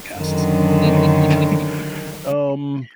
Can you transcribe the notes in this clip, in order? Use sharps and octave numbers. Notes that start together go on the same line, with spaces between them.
F#2 D3 D#3